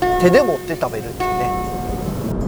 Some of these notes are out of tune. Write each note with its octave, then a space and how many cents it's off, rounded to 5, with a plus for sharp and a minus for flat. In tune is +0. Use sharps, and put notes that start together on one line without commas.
F#4 -35
F#4 -25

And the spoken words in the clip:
手で持って食べるっていうね。